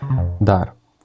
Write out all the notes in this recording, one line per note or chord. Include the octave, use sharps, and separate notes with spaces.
C#3
C3
F2